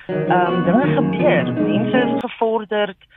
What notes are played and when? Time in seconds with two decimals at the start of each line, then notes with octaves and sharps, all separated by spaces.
0.09 D#3 F#3
0.28 F3
0.46 B3 F#4
0.64 F#2
0.83 D#3 A#3
1.01 F#2
1.19 F3 B3
1.38 B2
1.57 G#3 D#4
1.75 B2
1.93 A#3 C#4 G#4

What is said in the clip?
Ehm um, dinge gebeur. Mense is gevorderd.